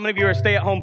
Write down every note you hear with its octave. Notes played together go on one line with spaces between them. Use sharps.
G2 B2 E5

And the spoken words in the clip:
many of you are stay at home